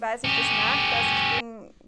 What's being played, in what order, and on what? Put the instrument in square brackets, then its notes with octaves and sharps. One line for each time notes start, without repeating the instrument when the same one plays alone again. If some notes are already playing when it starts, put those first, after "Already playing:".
[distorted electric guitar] C#4 G4